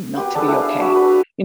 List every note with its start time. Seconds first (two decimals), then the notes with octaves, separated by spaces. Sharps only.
0.15 B3 G4 B4
0.35 D4 G#4 A4 B4
0.48 E4
0.62 F5
0.79 D4 F#4 B5
0.95 B4